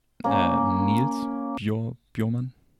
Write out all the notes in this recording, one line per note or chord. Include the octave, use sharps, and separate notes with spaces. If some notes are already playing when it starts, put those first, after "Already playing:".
A#3 C#4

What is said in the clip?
Äh, Nils Bjor, Bjormann?